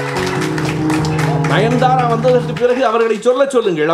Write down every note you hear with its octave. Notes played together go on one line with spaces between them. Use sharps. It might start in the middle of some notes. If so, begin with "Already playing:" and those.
Already playing: C#3 B4
F#3
D#2
F1
D#3
D#2
C#3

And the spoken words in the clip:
நயன்தாரா வந்ததற்கு பிறகு அவர்களை சொல்ல சொல்லுங்கள்.